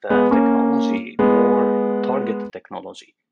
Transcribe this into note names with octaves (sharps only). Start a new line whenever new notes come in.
G#3 B3
A#3 C#4
G#3 B3